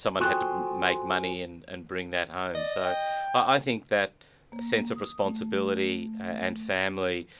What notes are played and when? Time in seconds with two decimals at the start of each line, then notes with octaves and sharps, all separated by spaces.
0.20 F4 F#4 G#4 A4 C5 G5
2.55 D5 D#5
2.85 G5
4.52 A#3
4.96 D#6
5.24 A3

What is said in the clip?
someone had to make money and, and bring that home. So I, I think that sense of responsibility uh, and family